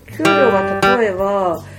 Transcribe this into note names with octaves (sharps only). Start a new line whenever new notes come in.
G3
G3